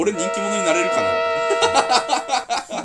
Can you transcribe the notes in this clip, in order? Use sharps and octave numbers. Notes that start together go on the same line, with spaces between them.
A#4 E5